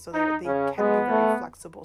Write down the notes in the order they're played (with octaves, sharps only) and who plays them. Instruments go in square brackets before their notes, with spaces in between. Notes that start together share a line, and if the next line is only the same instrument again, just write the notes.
[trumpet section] D#4
[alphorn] C#3 [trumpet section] C#4
[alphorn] G#3 [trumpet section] B3
[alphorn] A3